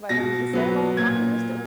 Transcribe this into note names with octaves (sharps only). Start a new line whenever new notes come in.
B2 A#6
F#3 B3
A#2 G#6